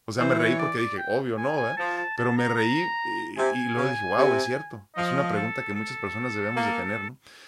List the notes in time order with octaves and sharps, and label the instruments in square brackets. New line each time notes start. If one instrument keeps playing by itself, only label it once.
[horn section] E3 [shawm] C5
[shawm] C#5
D5
D5
G5
G#5
G#5
[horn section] F3 [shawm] A5
[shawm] A5
A5
A#5
A#5
[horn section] C3 [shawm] G#5
[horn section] C#3
C3
[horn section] F3 [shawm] D#5
[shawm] A4
A4
[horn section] A#3